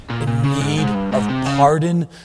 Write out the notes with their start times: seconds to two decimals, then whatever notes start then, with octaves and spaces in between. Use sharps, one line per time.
0.10 A#2
0.27 A#2
0.44 C#3
0.61 G#2
0.78 G#2
0.95 G2
1.12 G#2
1.28 C3
1.46 C#3